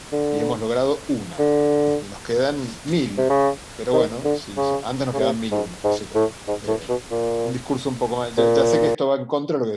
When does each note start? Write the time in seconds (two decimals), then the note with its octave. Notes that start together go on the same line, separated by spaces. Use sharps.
0.12 D3
1.39 D3
3.18 C3
3.30 C#3
3.93 D#3
4.25 D3
4.57 C#3
5.14 C#3
5.20 C3
5.52 G#2
5.84 G#2
6.15 A2
6.48 G#2
6.68 A2
6.89 B2
7.11 A#2
8.37 A#2